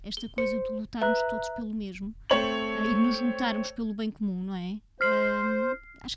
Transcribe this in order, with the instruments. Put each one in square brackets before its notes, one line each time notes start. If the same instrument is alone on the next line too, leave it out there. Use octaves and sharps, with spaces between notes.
[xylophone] G7
[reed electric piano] C5 [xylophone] C#7
[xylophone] B4 [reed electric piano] E5 A#5 F#6
[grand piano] A3 C4 C#5 C#6 F#7
[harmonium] C5 [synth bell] F6 C7